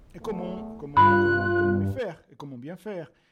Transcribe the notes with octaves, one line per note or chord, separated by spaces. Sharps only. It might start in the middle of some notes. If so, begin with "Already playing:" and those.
E2 A3
G2 F4 B5 F#6